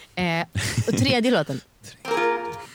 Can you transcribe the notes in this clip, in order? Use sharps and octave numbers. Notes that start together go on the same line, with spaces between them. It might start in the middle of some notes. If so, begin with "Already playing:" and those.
A#3 C4 F4 G#4 A#4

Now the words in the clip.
Eh, och tredje låten. Tredje låten.